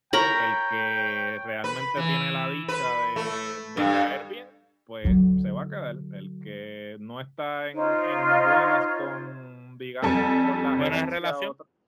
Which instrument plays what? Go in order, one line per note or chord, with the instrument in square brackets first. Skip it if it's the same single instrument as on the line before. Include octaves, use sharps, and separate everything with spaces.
[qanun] A#4 A#5 B5 [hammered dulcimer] C#5 [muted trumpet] G5
[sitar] B4
E3
B4
A3
G2
[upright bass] D3 F#3
[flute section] D#4 F4 C5 C#5
[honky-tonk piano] F2 G3 A4 G#5